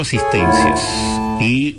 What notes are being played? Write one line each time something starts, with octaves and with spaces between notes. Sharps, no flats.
G#4 A4 C#5
D#2 A2 D3 E4 F4 C#5
A2 A5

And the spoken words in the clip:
asistencias y